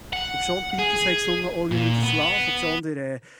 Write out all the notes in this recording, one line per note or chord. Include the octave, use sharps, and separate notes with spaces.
F#5
G#4
A#2
B3